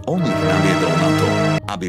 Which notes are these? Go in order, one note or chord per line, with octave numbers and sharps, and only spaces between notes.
G2 D#3 E5
G#2 D#3